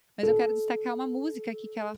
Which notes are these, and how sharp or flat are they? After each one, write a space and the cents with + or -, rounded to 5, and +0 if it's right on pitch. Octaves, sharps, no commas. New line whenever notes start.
A4 -25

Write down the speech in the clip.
mas eu quero destacar uma música aqui que ela